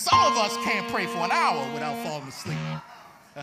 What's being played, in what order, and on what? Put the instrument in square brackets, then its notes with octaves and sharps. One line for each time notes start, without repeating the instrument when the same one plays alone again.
[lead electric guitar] A#3 [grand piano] C6
[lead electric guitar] D#2 G#2